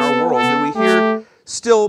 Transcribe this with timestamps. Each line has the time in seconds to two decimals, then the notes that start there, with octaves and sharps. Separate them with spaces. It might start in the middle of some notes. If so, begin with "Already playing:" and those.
Already playing: B3 A4
0.33 A4
0.75 A3 G4